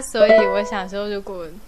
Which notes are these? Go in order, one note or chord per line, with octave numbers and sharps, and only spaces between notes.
D#5
E5
B4